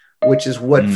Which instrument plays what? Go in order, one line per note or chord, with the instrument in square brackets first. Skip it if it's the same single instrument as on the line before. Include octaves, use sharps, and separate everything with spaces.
[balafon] D#5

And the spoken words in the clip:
which is what mm.